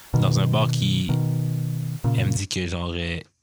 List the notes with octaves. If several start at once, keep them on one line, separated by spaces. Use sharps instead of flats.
B2 D#3
B2 D#3
A#2 C#3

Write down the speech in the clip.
dans un bar qui. Elle me dit que genre, euh,